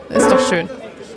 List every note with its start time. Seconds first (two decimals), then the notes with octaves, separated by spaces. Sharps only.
0.15 C#5
0.19 B3
0.23 A4
0.26 C4
0.30 C5